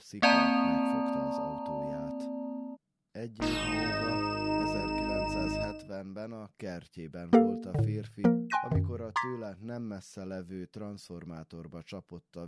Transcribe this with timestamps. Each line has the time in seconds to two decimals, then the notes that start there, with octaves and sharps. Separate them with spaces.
0.22 A#3 C4 D5 A5 A#5
3.40 G#1 D#4 E7
7.33 A#3 G4 A4 A#4 F5
7.74 A2 D3
8.24 F3 A#3 A#4
8.50 G5 G#5 C6 F#6 A#6 D#7
8.72 F#2 D#3
9.16 A#5 C6 D6 G#6 A6 B6